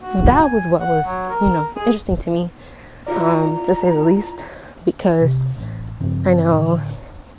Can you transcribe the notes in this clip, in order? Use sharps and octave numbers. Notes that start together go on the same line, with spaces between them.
F#4
G#5
F#5
F#3
A#4
G#4
E4 F4 D5 A#5
C3
A1
G2 C#3 F3 C4
A2 D3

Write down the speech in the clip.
that was what was, you know, interesting to me, um, to say the least because I know